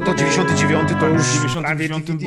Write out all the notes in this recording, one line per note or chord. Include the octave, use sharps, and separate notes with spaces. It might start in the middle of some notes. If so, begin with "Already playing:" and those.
Already playing: D2 E4
C#3
G1
G1
B2 F4
F4